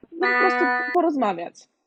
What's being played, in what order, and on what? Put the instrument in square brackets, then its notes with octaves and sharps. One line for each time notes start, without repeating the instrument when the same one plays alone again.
[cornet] B3 [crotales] A6 B6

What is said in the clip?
no po prostu porozmawiać.